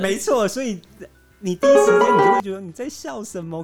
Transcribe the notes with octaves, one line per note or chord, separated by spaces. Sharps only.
C#5
G#4
A#4
B5
G4